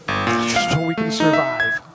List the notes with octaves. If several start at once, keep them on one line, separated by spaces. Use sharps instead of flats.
G1
A#2
F5
A3
D#4
E5
G#6